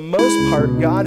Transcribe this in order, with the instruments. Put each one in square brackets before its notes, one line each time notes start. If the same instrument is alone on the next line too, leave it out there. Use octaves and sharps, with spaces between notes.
[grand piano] G#3 [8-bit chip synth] E4
[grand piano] C#2
B2
D#4